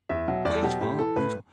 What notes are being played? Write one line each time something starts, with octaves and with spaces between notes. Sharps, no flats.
E2 E5
B2 F#3
E2 D5
A4
B2 F#3 G4
A2 G4
E3 A4
A2 B4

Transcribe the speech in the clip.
放一个床啊，放一个床。